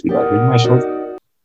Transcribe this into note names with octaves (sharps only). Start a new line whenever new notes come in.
G4 A#4 D5 F#5 D#6
D#4 F#4 D5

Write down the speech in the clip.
világ egymáshoz.